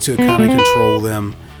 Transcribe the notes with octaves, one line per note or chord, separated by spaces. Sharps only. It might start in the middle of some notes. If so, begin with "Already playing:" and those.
B3
F4
A3
C4
B4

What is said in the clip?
to kind of control them